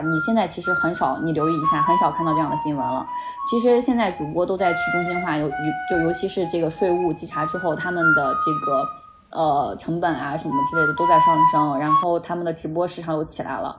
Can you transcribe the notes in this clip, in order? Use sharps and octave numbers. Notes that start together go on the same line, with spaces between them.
F6
F6
F#6
D#6
C#6
B5
B5
C#6
B5
A#5
A#5
B5
C#6
G#5
F5
F#5
G#5
D#6
F#6
F#6
F6
D#6
F#5
G#5
B5
F6
B5
C#6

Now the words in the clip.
你现在其实很少，你留意一下，很少看到这样的新闻了。其实现在主播都在去中心化，尤尤就尤其是这个税务稽查之后，他们的这个。呃成本啊什么之类的都在上升，然后他们的直播市场又起来了。